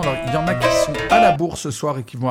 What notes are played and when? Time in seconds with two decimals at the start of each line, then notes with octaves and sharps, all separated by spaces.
0.03 E3
0.27 A#3
0.47 B2
0.62 D#4 E4 C5 D5
0.95 A2 D#3
1.10 D4 F4 G4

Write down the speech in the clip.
Alors il y en a qui sont à la bourse ce soir et qui vont